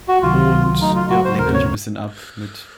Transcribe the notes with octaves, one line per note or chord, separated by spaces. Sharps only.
F#4
C#2 C3 D#3 F#3 F4
C#3 F#3 A3 D#4
F4
F#4
C5
D#2 C#3 A3 C#4 A#4
C#5